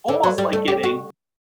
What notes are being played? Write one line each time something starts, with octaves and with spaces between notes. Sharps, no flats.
D3
F#3
G3
A3
G4
F#4